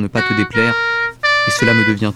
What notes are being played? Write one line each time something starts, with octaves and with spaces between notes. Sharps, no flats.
F#4
A#4
D5
B4